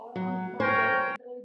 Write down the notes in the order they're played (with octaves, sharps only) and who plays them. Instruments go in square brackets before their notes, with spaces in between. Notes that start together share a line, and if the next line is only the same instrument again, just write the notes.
[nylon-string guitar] F#3
[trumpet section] A#4 C#5 G5 [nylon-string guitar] C5 G#5